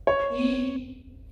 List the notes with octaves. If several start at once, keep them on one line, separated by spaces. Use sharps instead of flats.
C#5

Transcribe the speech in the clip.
y